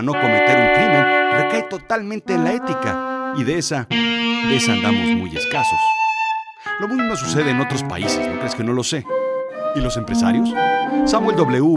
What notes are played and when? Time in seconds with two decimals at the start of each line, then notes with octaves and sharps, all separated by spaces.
0.13 D4 F#4
2.26 B3
2.56 C4
3.92 A#3
5.36 B4
5.55 A5
6.66 G#4
6.99 E5
7.24 E2
7.41 B3
7.70 C#3
8.02 B3 C4 D#4 G4 E5 C#7
9.06 C5
9.51 D#5
10.06 A#3
10.53 B4 G5
10.88 C4 D4
11.20 G3 A4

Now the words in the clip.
no cometer un crimen recae totalmente en la ética, y de esa, de esa andamos muy escasos. Lo mismo sucede en otros países, ¿no crees que no lo sé? ¿Y los empresarios? Samuel W.